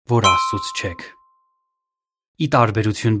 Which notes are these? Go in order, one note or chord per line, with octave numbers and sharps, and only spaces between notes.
C6 E6 D7 D#7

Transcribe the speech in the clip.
որ Աստծուց չեք։ Ի տարբերություն